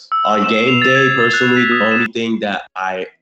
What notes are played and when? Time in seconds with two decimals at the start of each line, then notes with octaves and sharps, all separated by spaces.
0.12 E6
0.29 E6
0.44 E7
0.56 C7
0.68 F7
0.82 A6
0.95 G#6
1.20 A6
1.34 F#6
1.56 B6
1.72 D#6
1.91 E7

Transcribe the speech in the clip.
on game day personally the only thing that I